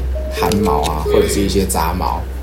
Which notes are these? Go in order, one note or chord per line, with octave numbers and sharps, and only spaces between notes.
D#5
A4
A4
G#4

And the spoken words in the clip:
汗毛啊，或者是一些杂毛，